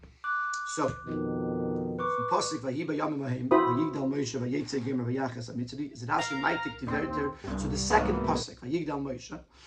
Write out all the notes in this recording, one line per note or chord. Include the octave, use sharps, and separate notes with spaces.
D6 F#6
F2 B2 D#3
B4 C#6 D6
E4 F#4 C5 B5 D#6
A#4 F5 A#5
D#2 C4
C2 G2
C2 G#2 E3 F#3 A#3 B3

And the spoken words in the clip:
So, from Pasuk Vayiba Yamimahim Vayigdal Moshe Vayetze Gemer Vayachas Amitzri is Rashi Maitik Tiverter. So the second Pasuk Vayigdal Moshe,